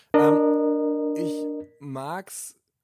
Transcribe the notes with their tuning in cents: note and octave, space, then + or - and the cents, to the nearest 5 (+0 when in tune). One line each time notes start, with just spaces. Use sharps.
D4 +0 A#4 +0 D#5 -25